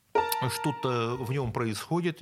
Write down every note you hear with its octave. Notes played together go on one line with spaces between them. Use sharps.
A#4 A5